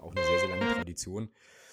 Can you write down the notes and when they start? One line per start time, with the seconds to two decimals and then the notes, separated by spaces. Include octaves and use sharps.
0.16 C5
0.61 A#3